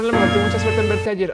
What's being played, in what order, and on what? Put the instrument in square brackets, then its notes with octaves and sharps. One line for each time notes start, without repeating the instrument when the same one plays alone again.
[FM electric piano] F#2 [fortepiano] A#2 [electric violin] F5 G#6
[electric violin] A4 E6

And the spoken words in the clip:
A lo mejor tuve mucha suerte en verte ayer.